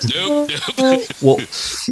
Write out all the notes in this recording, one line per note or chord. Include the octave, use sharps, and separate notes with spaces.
D4
C4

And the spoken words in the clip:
Nope, nope. Well,